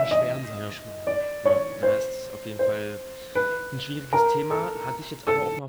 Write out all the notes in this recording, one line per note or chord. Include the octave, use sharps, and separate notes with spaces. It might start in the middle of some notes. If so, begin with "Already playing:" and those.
Already playing: E5
D#5
D5
C#5
C5
C5
B4
A#4
A4
A4